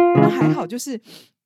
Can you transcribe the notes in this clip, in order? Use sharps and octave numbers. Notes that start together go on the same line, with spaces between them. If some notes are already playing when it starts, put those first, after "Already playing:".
Already playing: F4
C#3 E3 G#3
D#3